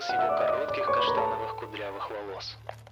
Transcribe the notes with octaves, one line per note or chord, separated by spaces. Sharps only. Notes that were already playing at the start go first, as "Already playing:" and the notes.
Already playing: F5 F6
F#5 F#6
E5 E6
D5 D6
D#5 D#6
D5 D6
D5 D6
D6
C#5 C#6
B4 B5
A#4 A#5
A4 A5